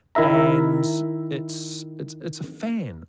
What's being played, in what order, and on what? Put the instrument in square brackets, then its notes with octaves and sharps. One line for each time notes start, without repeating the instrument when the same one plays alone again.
[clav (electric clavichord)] D#3 E4 A#4 E5 A#5